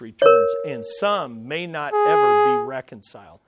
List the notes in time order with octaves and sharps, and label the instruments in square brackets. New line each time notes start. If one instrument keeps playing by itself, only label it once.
[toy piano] A#4 C#5
[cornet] G#4